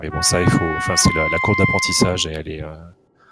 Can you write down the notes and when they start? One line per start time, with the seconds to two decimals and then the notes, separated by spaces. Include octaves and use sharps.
0.12 F#4
1.03 C6